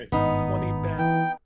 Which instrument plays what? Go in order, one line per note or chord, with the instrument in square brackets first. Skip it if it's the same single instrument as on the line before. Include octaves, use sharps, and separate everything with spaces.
[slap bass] G#1 G2 [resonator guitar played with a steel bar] B3 D#4
[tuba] E3 [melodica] G5